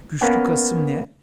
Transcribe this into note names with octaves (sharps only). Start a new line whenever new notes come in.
A#3 B3 C#4 F#5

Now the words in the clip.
Güçlü Kasım ne?